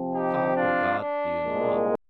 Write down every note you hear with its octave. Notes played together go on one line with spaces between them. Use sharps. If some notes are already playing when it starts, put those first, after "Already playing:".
Already playing: C3 F3 C4
D#4 G4
D4 F4
D4
C2 A#2 G#3